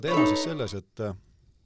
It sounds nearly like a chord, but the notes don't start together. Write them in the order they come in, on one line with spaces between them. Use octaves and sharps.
C#5 B4 A4 D#4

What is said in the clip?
teema siis selles, et